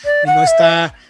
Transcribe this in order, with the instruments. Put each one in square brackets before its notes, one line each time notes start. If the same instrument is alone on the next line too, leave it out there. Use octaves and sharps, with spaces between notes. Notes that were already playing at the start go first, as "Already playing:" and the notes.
[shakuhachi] D5
F#5
E5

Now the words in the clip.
y no está